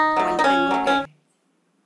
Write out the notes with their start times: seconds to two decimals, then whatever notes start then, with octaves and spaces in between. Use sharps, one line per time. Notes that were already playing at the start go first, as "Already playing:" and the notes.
Already playing: D#4
0.17 F#3 A3
0.39 D#4
0.44 C#3 C#4
0.71 F#3 A3
0.87 C#4